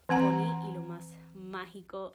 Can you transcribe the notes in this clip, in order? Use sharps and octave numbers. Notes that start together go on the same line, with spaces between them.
E3 C4 F#5 A#5